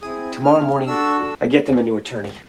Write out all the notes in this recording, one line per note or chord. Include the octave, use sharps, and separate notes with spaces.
C4 E4 G#4 D#6
F6
D4 F#4 A4 E6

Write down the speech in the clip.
Tomorrow morning, I get them a new attorney.